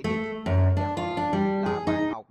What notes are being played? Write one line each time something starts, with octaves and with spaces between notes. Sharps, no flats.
A3
F#2
D4
F4
D4
G3
G#4
D#4